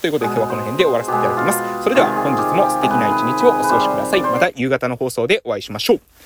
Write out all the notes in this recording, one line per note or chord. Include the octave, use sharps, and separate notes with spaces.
B2 G#3 D#5
C5
C5
B2 G#3 G4
F4
C3 D#3 G#3 F4
G#4
G4
G4
C3 D#3 G#3 G#4
B4
G#4
B4
B4
B4
C3 G3 C5
D5
C5